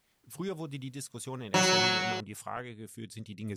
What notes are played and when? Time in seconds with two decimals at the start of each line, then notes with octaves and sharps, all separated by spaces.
1.54 F#3